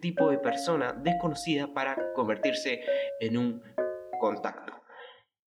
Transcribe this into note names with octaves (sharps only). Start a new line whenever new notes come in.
C#4 A4 C#5
F5
F5
F4 C5 D#5
D#5
C#5
F#4 A4 C5 D#5
F#5
F5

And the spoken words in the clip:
tipo de persona desconocida para convertirse en un contacto.